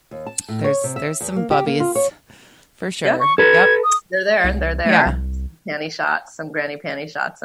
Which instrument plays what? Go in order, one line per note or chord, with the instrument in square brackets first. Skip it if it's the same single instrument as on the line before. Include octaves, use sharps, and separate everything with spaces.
[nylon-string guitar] D#2
A5
A2
C#5
C3
E5
E2
A#3
G4
A#3
F4
C#5
[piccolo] C#6
[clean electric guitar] A4 B4 [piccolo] G#6
[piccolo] D#6
[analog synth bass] C2
A3
C2